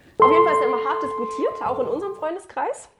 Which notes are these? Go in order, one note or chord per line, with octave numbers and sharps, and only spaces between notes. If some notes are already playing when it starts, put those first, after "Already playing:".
A4 C6